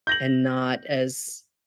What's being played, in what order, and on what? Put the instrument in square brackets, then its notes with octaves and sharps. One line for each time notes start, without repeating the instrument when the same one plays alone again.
[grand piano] G6 A#6 F#7